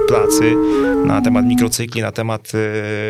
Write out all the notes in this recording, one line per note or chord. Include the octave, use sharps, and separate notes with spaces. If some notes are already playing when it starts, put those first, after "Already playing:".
Already playing: G#4 A4
D#4
C#4 G#4
B4
A4
B3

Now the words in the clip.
pracy, na temat mikrocykli, na temat